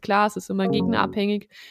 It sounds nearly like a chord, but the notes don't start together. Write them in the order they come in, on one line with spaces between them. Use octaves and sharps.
A#3 C#3 F#2 F#3